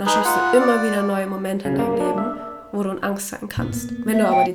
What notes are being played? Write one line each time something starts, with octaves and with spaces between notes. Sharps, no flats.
D#4 G#4 B4
F4 F#5
D5
C#3
A#3
D4
E5
A#2 A#3 B3
E5
G5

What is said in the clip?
erschaffst du immer wieder neue Momente in deinem Leben, wo du in Angst sein kannst. Wenn du aber die